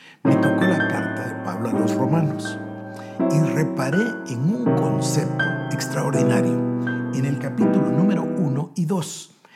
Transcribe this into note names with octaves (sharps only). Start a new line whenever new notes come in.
A2 F#3 C4 D#4
G6
A6
G6
F#6
A2 G3 D#4
G6
F#3 C4 E4
F#6
C3 D#3 F#3
G6
B2 G3 B3 E4
G6
E3 G3 B3 D#4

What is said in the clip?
me tocó la carta de Pablo a los romanos y reparé en un concepto extraordinario. En el capítulo número 1 y 2,